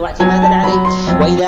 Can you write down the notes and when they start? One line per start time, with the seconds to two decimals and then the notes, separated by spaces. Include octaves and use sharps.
0.20 F#3 G#5
0.42 A5
0.63 F#3 B5
0.85 C6
1.07 F2